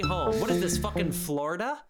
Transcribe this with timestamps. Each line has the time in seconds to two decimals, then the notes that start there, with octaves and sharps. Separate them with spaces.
0.03 D2 E6
0.27 A3
0.50 F3
0.73 D2
0.96 F3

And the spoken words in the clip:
home. What is this fucking Florida?